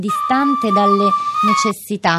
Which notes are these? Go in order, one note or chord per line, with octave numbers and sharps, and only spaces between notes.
D#6
D6
D#6
C#6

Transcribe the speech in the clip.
distante dalle necessità.